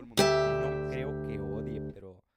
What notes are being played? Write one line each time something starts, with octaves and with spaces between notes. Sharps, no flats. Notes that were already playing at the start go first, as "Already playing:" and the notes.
D2 G4 E5